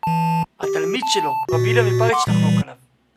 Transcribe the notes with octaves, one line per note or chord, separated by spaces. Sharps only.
E3 A5
G4
A5
A#2 F#4
F#5 C6 D6
A#2 E3 G3